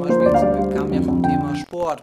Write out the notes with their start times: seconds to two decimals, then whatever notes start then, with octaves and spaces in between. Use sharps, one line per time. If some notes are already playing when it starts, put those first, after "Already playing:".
Already playing: F3
0.09 A#3 C5
0.20 C5
0.25 D2 D5
0.34 F5
0.42 G3 D5
0.51 C5
0.59 G3
0.75 D2
0.91 F2
1.08 F2
1.24 D3 G5